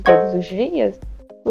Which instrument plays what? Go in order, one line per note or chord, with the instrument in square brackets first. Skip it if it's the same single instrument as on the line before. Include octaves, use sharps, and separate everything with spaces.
[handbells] A4 C5 D#5 F#5 C#6 G#6